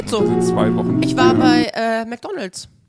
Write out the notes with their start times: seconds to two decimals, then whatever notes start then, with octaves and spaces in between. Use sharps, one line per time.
0.19 A#2 F3 G#4
0.30 F#4
0.41 F#4
0.53 A#2 F3
0.86 C3 D#3
1.19 A#2 F4
1.22 F3
1.35 D#4